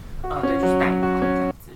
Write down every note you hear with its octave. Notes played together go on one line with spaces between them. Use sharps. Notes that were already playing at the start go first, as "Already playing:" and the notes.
F#4
C#4
F#3
F#3
F#4
C#4